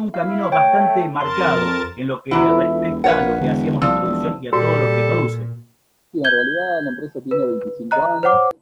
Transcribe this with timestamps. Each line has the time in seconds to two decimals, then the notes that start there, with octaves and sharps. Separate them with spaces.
0.14 E4 F5
0.52 A3 C#5 G5
1.21 F2 A#4 A5 C6
2.31 D2 E3 E4 F#5 A#5
2.48 E1 F4 A4 B4
3.04 A#1 A#4 B4 C#5 F5 F#5
3.41 E1 D3
3.82 C2 F3 D5 E6
4.03 E1
4.53 A#2 G3 F#4 A4
6.24 G6 G#6 G7
7.31 B4
7.91 D#5 A#5 F#6
8.23 C5 C#5 F#5 D6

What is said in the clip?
un camino bastante marcado en lo que respecta a lo que hacíamos en introducción y a todo lo que produce. Sí, en realidad la empresa tiene 25 años,